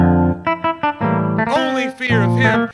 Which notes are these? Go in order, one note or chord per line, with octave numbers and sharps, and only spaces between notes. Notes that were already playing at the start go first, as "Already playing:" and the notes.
Already playing: F2 D3 F3
E4
E4
D4
A2 E3 G3 A#3
A3
A#3
C4
A#2 F3
A3
A#3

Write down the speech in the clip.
Amen. only fear of him